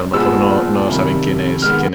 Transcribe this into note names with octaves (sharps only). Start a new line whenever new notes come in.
A#2 F3 G#3 B3 E6
C3 D#3 G3
G#2 D#3 G#3 B3 F6